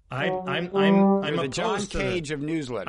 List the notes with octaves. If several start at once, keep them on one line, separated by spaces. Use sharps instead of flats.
F#3
G3